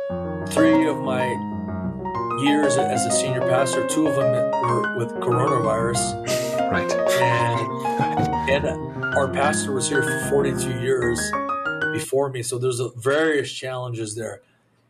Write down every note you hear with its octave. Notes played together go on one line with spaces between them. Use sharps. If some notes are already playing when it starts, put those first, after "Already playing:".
Already playing: C#5
F2
D#3
F#2
C3 C#5
C4 A#5
D#3
G#2
G#2 A#5
G#2
F#2
F#2
C2
F#3
A#5
A#2 C6
A#3 D#6
G#3 G#5
D#3 C#5
G#2 F#5
C4 F5
F#3 D#5
C3
F3 C#5
C4 C5
C#4 C5
D#3
C#3 C#5
G#3 D#5
C#4 D#5
C#4 A#5
C#6
G#3 C6
G#3 F#6
A#3
F#3
D#3 D#6
C#4 C#6
C2 C6
C2
A#2 F5
A#2
C3 D#5
A#3
D#5
C4 F5
F3 C5
A#3 C#5
D#5
F#3 C#5
C#4 A#5
C6
A#2 A#5
C3 C6
A#3
A#3 G#5
D#3 G#5
D#2 F#5
D#2 A#5
F2
D#3
C3
C3
F6
F#2 F#6
F3
G#2 G#6
G#2
D#3
D#3 F#6
C3 G#6
C#2
F3
C3
F3
F3
D#2 A#6
G#3 G#6
C#4 C#6
C#4 D#6
D#3 F6
D#3 F#6